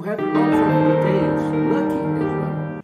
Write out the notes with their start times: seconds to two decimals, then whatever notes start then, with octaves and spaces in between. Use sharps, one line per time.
0.18 D#3 G4
0.35 G3 D#4
0.52 D#2 A4
0.69 D#2 C5
0.80 C5
0.85 D#3 A#4
1.03 G3
1.20 D#2
1.36 D#2
1.53 D#3 A#4
1.70 G3
1.87 D#2
2.05 D#2
2.21 D#3 G4
2.38 G3
2.55 D#2